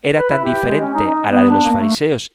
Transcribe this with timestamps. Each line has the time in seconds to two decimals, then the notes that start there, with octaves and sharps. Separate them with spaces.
0.18 B4
0.30 E4
0.44 G4
0.66 G#3
0.80 C#4
0.94 D#4
1.07 D#4
1.28 B3
1.49 D4
1.63 A#3
1.77 A3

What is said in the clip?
era tan diferente a la de los fariseos